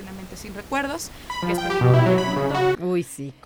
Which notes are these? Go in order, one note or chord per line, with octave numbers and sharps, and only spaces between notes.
B5
F3
G5
G4
B2
E4
F#3
B5
C#3
F#4